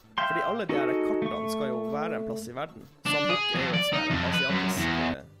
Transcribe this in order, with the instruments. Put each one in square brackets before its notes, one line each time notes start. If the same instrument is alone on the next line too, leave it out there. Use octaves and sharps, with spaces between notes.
[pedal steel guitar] E5 F5 G5 C6
D#4 F#4 G#4 A4
A3 C#6
[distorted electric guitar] D4
G#4
F2
D5
D#4
F2
B4
F#2
E2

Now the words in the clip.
Fordi alle de her kartene skal jo være en plass i verden. Sanhok er jo et sånn asiatisk eh,